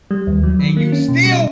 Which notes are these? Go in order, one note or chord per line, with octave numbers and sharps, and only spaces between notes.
G3
D#2
F#3
D#3
A#3
C#4
B2
G3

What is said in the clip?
And you still